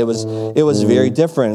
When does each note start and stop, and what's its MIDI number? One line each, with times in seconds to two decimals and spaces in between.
0.12 0.47 45
0.69 1.09 44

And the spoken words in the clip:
It was it was very different.